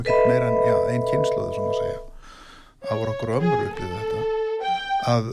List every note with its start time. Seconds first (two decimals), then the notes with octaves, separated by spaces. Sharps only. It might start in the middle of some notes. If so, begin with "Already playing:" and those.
0.05 A4 B4 D#5 E5 B5
2.83 C#5
3.40 G#4
3.74 A4
4.62 G5